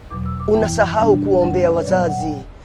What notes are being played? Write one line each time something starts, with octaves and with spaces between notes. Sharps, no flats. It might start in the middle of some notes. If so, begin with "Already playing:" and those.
E2 B2 F#3 D6
E6
D6
F#2 E3 B3 E4 G5
B2 G3 B3 D4
F#2 D3 G3 C#4 F#5
B4
C#5
A#2 F#3 B3 D5
E5
F#5
G5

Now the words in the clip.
unasahau kuwaombea wazazi